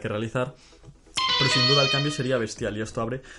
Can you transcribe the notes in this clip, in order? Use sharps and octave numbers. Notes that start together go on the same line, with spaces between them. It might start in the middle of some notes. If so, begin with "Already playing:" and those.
C6
B4
B4
D#5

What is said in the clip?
que realizar. Pero sin duda el cambio sería bestial y esto abre